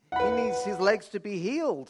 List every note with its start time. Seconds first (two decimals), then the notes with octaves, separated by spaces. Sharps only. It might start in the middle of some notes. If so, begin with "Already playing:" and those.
0.12 F#5
0.16 B5
0.20 B4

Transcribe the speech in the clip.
he needs his legs to be healed.